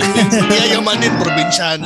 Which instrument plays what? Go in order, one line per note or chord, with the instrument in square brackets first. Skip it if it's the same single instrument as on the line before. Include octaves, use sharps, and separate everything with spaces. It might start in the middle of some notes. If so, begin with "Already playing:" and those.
[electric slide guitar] G3 [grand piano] G4 E6
[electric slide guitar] G#3 D4 [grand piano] D#6 F#7
[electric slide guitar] B2 A#3
[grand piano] D#2 D4 A6
[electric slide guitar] E5 F5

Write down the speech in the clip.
Yayamanin. Yayamanin, probinsyano.